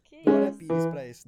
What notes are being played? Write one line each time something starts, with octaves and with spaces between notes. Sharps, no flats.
G#3 C#4
E3